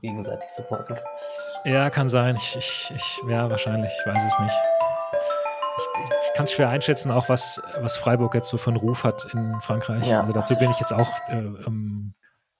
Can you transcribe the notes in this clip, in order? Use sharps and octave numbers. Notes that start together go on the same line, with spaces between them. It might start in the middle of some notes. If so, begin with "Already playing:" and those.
A5
C5
F5
B4
E6
D5
A5
D5
F6
G5
D6
B4
B4
F5
B5
C5
F6
F5
C6
G4
A5
C5
E5
D5
G6
G5
D6
E5
E5
B5
D6
D5
E6
A5
C6
B4
A5
D5
F5
G4
A5
B4
F5
F5
G6
A5
E6
D5
E6
G5
B5
B4
B4
F5
C6
C5
F6
F5
C6
C5
F6
F5
C6
E5
E5
B5
E6
F5
F5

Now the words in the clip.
gegenseitig supporten kann. Ja, kann sein. Ich, ich, ich ja, wahrscheinlich, ich weiß es nicht. Ich, ich, kann es schwer einschätzen, auch was, was Freiburg jetzt so von Ruf hat in Frankreich. Ja. Also dazu bin ich jetzt auch äh, um,